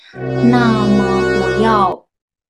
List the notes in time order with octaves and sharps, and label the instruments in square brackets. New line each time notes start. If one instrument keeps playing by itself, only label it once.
[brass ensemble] C2 F#4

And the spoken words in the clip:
那么我要